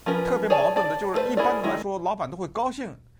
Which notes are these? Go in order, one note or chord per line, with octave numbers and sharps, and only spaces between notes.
F3 C#4 A#4 B4
G#4 C#5 D5 G#5 A5
D5 A5
A3 A4 B4 C5
E4 G#4 A#4 D5
D#3 G#3 E4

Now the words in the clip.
特别矛盾的，就是一般的来说，老板都会高兴，